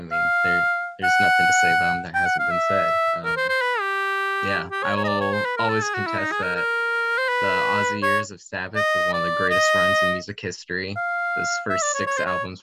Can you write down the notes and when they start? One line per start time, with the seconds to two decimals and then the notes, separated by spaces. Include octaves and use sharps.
0.12 F5
1.04 F#5
2.14 G5
2.26 F#5
2.39 F5
2.51 E5
3.25 A#4
3.37 C5
3.49 C5
3.61 B4
3.80 G4
4.71 G4
4.83 C#5
4.96 C#5
5.04 D#5
5.08 D5
5.21 C#5
5.33 C5
5.45 B4
5.57 A#4
5.69 A4
5.82 G#4
5.94 F#4
6.06 E4
6.18 D#4
6.31 G#4
6.43 A#4
6.55 A#4
7.18 C5
7.29 B4
8.02 C#5
8.76 D#5
9.13 D5
9.50 D#5
10.96 F5
11.70 E5
11.82 D5
11.94 C#5
12.07 C#5
12.17 C5
12.26 C#5